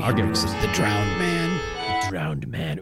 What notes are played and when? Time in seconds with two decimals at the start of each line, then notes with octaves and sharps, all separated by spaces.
0.10 E2 A2
0.51 G#4 A4
1.76 E4 F#5